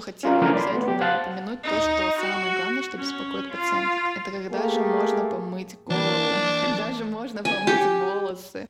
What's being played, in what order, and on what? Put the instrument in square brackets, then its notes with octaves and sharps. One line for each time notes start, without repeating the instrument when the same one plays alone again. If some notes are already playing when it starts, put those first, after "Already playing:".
[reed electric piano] C#4 F4 A#4
E3 F3 A3 C#4 D4 A#4
D5 B5 C6
A3 B3
G4
C5 F5 F#5 A5 F#6 A6
[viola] D#4
F#4
C#4
F4
[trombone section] A3 A#3 G4 G#4
[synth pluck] E3 A#3 [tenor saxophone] D4
[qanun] G#5
G4